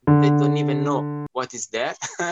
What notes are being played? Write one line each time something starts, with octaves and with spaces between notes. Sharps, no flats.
D3